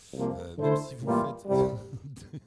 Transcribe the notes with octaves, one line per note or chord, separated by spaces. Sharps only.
C2 C3 F3 A#3
D3 A3 E4 A4 C5
A2 E3 G3 A#3 F4
C2 C3 G3